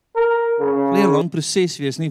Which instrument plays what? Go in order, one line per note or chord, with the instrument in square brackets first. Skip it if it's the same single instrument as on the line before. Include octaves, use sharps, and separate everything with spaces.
[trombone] A#4
C#3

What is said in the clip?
gaan nie 'n lang proses wees nie.